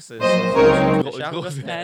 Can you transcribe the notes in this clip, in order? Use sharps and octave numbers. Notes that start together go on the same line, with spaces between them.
A#1 A#2 F#3 C5 D#5
C#2 C#3 F#3 C4 D#4 A#4 C#5